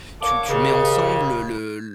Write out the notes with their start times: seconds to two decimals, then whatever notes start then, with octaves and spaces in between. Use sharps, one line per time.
0.22 D3 A#3 A4 C#5 D6
0.48 D#2 C#3